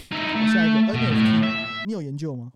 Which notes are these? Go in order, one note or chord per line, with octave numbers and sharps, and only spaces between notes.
D#4 E4
A3
B2
A2
E5